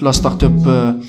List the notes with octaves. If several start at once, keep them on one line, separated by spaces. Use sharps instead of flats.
F#3
E3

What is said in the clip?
La startup